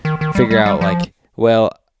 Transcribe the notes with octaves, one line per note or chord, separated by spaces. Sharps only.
D#3
D#3
G3
G3
G3
F3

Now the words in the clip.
figure out like, well,